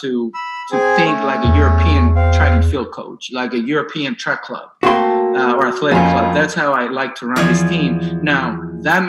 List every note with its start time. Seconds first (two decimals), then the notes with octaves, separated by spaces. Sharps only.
0.34 B5 E6
0.72 C4 G#4 G#5
1.05 A3 C#4
1.45 E2
2.16 C4 F5
4.83 A3 A#3 C4 F#4 C6
5.91 F2 A#3 C#4 F4
7.36 E2 F3 D#5 F5 G#5